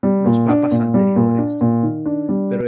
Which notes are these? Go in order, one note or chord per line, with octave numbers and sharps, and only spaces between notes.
G3
A#2
D4
A#2
G3
A#2
D4
A#2
D#3
D4
G3